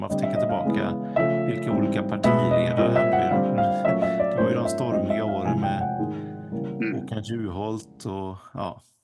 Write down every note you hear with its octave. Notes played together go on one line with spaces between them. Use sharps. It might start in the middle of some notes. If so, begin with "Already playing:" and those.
D3 G3 C4 D#5
E5
D#5
F5
C#3 E3 G#3 B3
C#3 F3 A3 E5
G#2 E3 G3 C4
B2 G#3 B3 E5
D#5
A#2 G3 C4 D#5
E5
F#5
D3 G3 C4 F5
F5
A#2 F#3 A3 C#4 E5
E5
D5
G#2 F3 A#3 C#4 C5
E5
G#2 F3 G#3 C4 D#5
E5
F5
F2 C3 E3 G#3 G#5
G5
F#5
G#2 D#3 G#3
C#3 E3 G3 A#3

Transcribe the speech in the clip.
Man får tänka tillbaka, vilka olika partiledare hade vi? Det var ju de stormiga åren med mm. Håkan Juholt och ja.